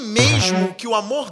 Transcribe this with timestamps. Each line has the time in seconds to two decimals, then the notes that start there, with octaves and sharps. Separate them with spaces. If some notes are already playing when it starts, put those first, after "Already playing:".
0.18 B2
0.24 G#2
0.30 A#2
0.36 G#2
0.41 F#3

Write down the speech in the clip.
mesmo que o amor